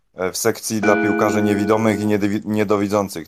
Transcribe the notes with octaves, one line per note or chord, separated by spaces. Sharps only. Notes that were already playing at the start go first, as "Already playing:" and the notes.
A3 E4 G#4 F5 F#6 D7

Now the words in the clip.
w sekcji dla piłkarzy niewidomych i niedowi- niedowidzących.